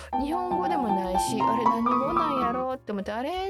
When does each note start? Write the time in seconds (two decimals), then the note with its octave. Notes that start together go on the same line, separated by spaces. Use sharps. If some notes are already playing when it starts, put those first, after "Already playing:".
0.13 B3 G5 A5
0.32 G5 A5
0.51 F#3 G5 A5
0.63 G5
0.69 F#5 G#5
0.89 F3 G5 A5
1.14 G5 A5
1.27 C3
1.40 A#5 C6
1.66 A#3 B5 C#6
1.86 D6
1.91 C#6 D#6
2.04 E3
2.16 D6 E6
2.37 E6
2.41 F#3 C#6 D#6